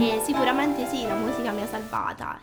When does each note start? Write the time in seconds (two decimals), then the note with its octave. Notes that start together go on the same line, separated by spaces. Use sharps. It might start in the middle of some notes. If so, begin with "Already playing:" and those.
Already playing: G3 B3 D4 F4 A4 G#5 A5
0.11 A5
0.34 G3 C4 E4 G#5
0.58 F5
0.82 F5
1.01 F5
1.04 B2 G3 B3 E4 E5
1.28 D5